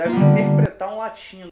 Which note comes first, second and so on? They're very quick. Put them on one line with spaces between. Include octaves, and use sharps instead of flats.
A#3 F4 B3 G3 D3